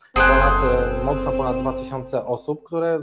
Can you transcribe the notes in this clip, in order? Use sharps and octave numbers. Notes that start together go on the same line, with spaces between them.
F#1 C4 G#4 A4 C5 G5 G#5 F#6